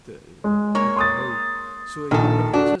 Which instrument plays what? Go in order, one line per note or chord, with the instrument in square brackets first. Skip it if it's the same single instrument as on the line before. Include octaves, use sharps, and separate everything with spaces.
[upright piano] G#3
[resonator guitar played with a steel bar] A#3 C#5
[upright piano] C6 D#6 A6
[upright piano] A#1 [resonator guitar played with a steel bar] D#3 A4
[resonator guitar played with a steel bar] D4 [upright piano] F#4